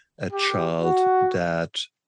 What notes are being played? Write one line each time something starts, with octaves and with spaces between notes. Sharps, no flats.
G4
F#4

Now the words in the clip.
a child that